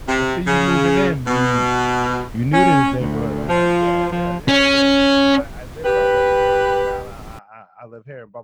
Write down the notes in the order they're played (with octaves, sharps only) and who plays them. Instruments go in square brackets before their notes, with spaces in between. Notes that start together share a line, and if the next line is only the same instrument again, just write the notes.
[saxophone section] C3
C#3
B2
C#4
D2
F3
F3
[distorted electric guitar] C#4
[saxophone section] G4 B4